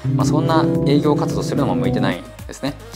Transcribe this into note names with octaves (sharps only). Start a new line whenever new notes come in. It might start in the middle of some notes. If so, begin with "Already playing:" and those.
C3
D3
E3
E3
F3
D3
E3
D3
B2 B3
B3
C3 C4
A3